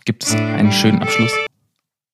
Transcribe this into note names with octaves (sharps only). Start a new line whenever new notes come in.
A2 D4
G3
A4 D5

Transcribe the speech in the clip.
Gibt es einen schönen Abschluss?